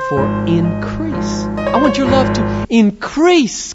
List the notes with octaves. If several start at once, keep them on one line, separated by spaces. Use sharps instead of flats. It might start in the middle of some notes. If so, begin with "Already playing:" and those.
Already playing: C5
G#1 G#2 F3
D#5
G#1 G#2 F3
D#5
C#5
C5
C#5
G#1 G#2 F3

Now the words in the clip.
for increase. I want your love to increase.